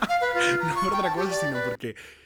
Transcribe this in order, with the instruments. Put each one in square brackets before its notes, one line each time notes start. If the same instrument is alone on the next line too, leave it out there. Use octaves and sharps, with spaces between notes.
[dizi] F5
B4
F4
A#5
C#6
G5
A5
G4
D5
B4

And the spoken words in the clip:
No por otra cosa, sino porque